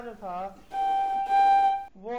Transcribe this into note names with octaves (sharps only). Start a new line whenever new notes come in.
G5
G5